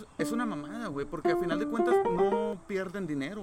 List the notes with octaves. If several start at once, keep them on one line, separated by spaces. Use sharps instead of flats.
D4
F4
D4
F4
G4
A#4
G4
A#4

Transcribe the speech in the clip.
es- una mamada, güey. Porque a final de cuentas no pierden dinero.